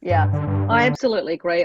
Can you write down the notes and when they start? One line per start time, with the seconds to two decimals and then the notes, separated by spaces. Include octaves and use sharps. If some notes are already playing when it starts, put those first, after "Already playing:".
0.10 G2
0.33 D3
0.47 G2
0.71 D3